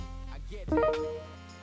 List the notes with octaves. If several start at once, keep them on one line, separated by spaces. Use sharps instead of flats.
D#4
A#4
D#5
A#4